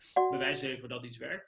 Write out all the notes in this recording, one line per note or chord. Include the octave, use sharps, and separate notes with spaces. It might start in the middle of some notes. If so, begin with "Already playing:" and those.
F#4 D5 F#5